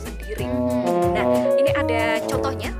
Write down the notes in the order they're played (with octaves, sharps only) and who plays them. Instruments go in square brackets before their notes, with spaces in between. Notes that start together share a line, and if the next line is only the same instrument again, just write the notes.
[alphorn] B2
F3
B2
C#5
D#4
A2